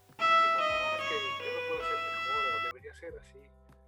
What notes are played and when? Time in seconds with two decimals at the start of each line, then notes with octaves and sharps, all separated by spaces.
0.20 E5
0.60 D#5
1.01 C#5
1.42 B4
1.82 E5